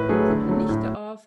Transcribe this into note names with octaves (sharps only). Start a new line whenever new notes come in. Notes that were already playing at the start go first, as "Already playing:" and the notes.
Already playing: A2 B4
F#3 A3 G#4
D3 E4
F#3 A3
A2